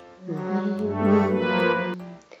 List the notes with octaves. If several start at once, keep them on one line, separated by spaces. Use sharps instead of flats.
F#3
G2 A3
F3 A#3 B4